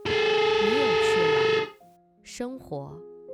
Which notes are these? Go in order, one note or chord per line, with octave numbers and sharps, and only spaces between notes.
G#4 A4